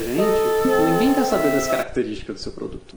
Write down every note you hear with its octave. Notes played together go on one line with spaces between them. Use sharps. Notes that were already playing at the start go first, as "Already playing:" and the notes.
A4 D#5
C4
E5